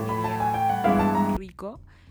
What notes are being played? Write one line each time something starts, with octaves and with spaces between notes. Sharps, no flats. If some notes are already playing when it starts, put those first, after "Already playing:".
Already playing: A2 E3 A3
B5
A5
G#5
G5
F#5
G2 E3 G#3 B3 E4 F5
A5
A#5